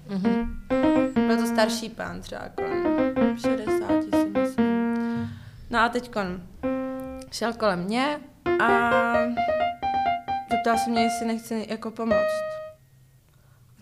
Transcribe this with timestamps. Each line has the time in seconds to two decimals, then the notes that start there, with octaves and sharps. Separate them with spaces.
0.25 A#3
0.70 C4
0.83 D#4
0.96 C4
1.16 A#3
2.58 G4
2.71 F4
2.85 D#4
2.98 C4
3.16 C4
3.21 A#3
3.44 C4
3.67 F4
3.89 D#4
4.13 D#4
4.35 C4
4.58 A#3
6.63 C4
8.46 F4
8.68 G4
8.91 C5
9.14 D#5
9.37 F5
9.48 D#5
9.60 F5
9.83 G5
9.94 G5
10.06 F5
10.28 G5
10.51 F5
10.74 G5
10.96 F5
12.11 D#5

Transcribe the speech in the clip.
Mm-hmm. Byl to starší pán, třeba kolem 60, si myslím. No a teď šel kolem mě a zeptal se mě, jestli nechce jako pomoct. A